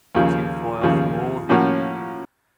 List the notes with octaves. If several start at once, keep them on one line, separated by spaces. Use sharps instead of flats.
D#2 C#3 F3
D#2 C#3 F3
A2 F3 A#3 C#4 F#4